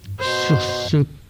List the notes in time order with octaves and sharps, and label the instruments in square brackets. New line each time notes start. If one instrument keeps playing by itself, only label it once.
[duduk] B2 [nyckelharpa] C5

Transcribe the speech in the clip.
sur ce